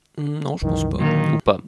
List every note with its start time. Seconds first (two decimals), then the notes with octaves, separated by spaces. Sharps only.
0.62 C2 F#2 D#3 E3
0.99 A#2 D3 D#3 F#3 A#3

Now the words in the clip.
non, je pense pas. non. ou pas.